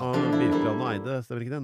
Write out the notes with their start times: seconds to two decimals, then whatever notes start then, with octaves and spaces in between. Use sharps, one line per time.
0.13 E2 D3 F3 D4
0.33 E4
0.51 G3 A#3 E4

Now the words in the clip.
av Birkeland og Eide, stemmer ikke det?